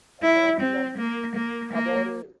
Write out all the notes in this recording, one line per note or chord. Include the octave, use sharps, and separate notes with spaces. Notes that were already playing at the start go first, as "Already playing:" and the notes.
E4
C4
A#3
A#3
A#3